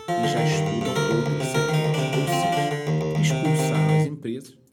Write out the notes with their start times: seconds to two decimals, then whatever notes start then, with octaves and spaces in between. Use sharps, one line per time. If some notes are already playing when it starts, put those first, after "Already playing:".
Already playing: A4
0.08 F3
0.24 D3
0.37 D#3
0.52 G2
0.66 G2
0.81 G2 A4
0.96 D2 A#4
1.11 D2
1.26 D2
1.40 C3
1.55 D2 A#4
1.69 D#3 D#4
1.84 D2
1.94 C3 D4
2.13 D2 D4
2.28 F3 C4
2.43 F3
2.53 D3 D4
2.71 D3
2.87 D#2
3.01 D#2
3.15 D#2
3.30 C3
3.45 D#3
3.59 C3
3.75 D#3
3.89 D#3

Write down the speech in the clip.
e já estudam outros setores. Ou seja, expulsaram as empresas